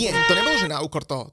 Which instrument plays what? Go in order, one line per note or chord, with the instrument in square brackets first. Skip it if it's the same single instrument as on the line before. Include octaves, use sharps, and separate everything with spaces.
[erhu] A#4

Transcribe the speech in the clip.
Nie, to nebolo, že na úkor toho.